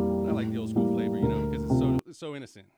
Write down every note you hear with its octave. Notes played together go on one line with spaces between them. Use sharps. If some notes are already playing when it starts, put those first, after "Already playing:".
Already playing: F2 E3 G3 A#3
A2
E3 G3 A#3
D2 A#4
C3 F3